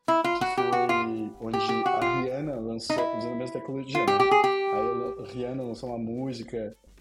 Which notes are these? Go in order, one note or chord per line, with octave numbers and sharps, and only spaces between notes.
E4
F4
F#4
G4
F#4
F4
G4
G4
F#4
F4
D#4
E4
F4
G4
G4
G#4
G4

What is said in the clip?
que foi onde a Rihanna lançou, usando a mesma tecnologia, né? Aí a Rihanna lançou uma música